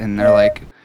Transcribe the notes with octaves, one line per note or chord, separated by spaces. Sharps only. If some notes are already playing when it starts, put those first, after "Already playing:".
D#5